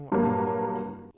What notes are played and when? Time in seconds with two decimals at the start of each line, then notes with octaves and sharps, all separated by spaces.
0.12 G2 F#3 A#3